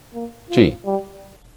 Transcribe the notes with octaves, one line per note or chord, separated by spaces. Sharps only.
A#3
F4
G3